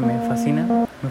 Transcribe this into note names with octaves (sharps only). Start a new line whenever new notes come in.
A#3
A#3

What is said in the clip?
me fascina. Me